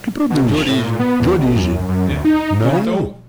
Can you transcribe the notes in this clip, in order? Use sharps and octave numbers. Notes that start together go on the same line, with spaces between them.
B2
F1
A2
A#2
B3
E2
A1
F#2
F#2
D2
D#4
C#3